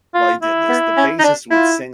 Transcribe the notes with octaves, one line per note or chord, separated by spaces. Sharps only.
F4
E4
B3
C#4
D#4
D4
E4 F4